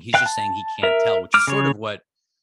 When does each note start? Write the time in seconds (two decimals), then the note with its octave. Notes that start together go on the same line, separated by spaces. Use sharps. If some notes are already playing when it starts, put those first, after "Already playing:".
0.14 F5 G5 F#6
0.26 A5
0.83 A#4 E5
1.34 D6 F6
1.47 C#3 C#5